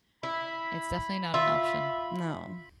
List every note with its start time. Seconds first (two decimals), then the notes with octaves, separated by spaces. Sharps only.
0.23 E4 B5
1.34 F4 E5